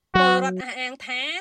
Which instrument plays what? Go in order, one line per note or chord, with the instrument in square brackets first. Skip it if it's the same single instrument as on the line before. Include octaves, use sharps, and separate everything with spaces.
[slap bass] F#3 [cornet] F#4